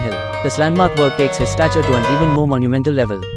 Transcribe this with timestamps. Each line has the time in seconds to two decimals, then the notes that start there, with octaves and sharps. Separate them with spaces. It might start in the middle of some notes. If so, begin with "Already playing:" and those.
Already playing: D#4
0.11 A2 G5
0.33 D#4
0.54 C4
0.76 D#3
0.97 A3 F#5
1.19 F#3
1.40 F#3
1.61 B3
1.82 D#3 E5
1.93 C5
2.03 F#3 B4